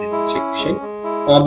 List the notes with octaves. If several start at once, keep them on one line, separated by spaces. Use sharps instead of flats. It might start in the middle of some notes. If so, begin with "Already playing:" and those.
Already playing: G#3
E4
C#4
G#3
G#3
E4